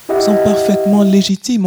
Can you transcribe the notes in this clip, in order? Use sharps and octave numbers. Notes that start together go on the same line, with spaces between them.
E4 G4 D#5 E5 F#5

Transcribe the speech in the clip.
sont parfaitement légitimes.